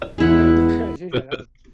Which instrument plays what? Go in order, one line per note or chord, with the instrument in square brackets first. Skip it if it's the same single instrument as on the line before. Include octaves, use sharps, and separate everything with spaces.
[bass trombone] E2 [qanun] G#3 E4 F#5